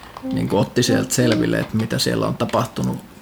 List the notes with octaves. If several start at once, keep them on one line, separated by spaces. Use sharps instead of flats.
C4
C4
D#4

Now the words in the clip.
niin otti sieltä selville, että mitä siellä on tapahtunut